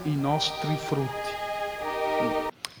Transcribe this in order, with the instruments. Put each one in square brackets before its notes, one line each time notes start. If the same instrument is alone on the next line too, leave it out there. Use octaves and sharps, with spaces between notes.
[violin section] G4 A#4 D#5 G5
G#4 D#5 G#5
D#4 G4 A#4 D#5